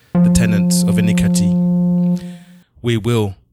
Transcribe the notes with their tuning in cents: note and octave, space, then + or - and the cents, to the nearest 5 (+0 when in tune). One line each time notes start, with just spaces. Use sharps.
F3 +20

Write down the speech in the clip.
the tenants of iniquity, we will